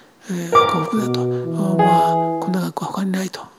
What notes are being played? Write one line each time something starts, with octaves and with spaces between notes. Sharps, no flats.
A#4 D6
B2
E3
G#4